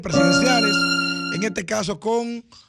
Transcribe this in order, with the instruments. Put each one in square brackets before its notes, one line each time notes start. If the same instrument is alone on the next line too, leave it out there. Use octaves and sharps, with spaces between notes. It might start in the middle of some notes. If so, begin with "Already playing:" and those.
[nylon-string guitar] F3 C#4 D5 [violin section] F6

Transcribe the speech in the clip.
presidenciales, en este caso con